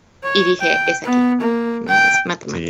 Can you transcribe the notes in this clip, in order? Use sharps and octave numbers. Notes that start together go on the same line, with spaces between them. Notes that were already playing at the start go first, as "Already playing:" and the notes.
C#5
G5
B3
A#3
G5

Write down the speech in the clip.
y dije, es aquí. ¿no? Es matemáticas.